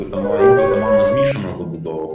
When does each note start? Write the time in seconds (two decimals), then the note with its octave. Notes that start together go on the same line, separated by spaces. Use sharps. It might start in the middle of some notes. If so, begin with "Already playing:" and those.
0.15 C#5
0.22 B4
0.30 A#4
0.38 G4
0.56 C#5
0.70 B4
0.75 C#5